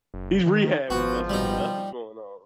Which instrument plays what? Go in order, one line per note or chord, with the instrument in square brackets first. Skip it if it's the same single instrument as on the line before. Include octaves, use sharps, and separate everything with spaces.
[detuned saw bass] F#1
D#3
[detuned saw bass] G#1 [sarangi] F3 [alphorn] B3 [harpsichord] F#4
[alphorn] B2 [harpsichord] G3 D#4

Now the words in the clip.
he's rehabbing. That's what he, that's what's going on.